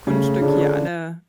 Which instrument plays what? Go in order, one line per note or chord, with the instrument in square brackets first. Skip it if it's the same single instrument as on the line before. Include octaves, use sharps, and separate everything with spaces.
[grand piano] C#3 [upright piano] A3
[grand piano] D3 [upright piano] C#4 F4 G#4